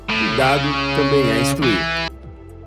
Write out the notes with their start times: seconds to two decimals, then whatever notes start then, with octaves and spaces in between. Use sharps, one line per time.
0.09 A2
0.39 C#3
1.63 E3